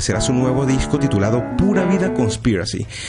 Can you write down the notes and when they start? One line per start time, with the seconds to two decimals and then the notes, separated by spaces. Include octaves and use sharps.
0.12 D2 E4
0.40 C#3 E3 D4
0.67 D2
0.95 C#3 E3
1.22 C#2 E4
1.40 C#4
1.50 B2
1.60 B3
1.74 A3
1.77 C#2 G3
1.92 A3
2.04 B2 A3
2.19 A3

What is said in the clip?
será su nuevo disco titulado Pura Vida Conspiracy.